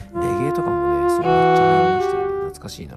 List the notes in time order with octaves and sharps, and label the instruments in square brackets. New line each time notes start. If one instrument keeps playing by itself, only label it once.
[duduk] F4
[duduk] E3 [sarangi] F#4
[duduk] G4